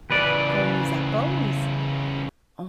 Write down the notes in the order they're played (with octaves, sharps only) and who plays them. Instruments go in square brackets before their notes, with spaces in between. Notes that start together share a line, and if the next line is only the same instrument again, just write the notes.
[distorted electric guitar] C#3 E3 [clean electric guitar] B4 D5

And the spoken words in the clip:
qu'on nous appose, on